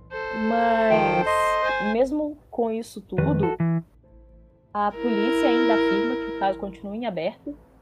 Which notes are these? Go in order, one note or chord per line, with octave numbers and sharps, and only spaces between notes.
A4 C5
D#3 F3 G5
D#5 C6
C5 G#5
F2 D#3 B4
F#4 A4
E3
E4 A#4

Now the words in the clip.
Mas, mesmo com isso tudo, a polícia ainda afirma que o caso continua em aberto